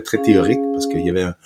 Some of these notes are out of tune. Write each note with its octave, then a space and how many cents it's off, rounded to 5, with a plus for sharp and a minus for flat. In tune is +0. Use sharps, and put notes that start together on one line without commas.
C#4 +0 G#4 +0 F5 +0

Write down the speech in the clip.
très théorique, parce qu'il y avait